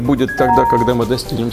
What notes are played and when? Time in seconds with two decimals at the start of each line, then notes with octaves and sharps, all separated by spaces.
0.28 G#6
0.38 F#5
0.48 A#5